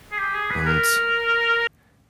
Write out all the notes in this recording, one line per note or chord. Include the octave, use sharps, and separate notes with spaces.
G#4
G4
G#4
B4
A#4